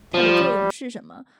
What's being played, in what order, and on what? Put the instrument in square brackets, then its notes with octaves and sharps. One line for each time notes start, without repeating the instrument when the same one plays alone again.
[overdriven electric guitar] F3 [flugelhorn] G3